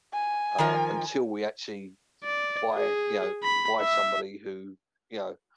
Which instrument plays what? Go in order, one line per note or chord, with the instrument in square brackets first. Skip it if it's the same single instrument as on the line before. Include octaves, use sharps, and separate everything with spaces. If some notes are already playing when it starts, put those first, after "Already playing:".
[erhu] G#5
[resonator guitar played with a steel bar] D#3 F3 A#4
[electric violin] D5
G#4
B5
E5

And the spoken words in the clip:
uh, until we actually buy, you know, buy somebody who, you know,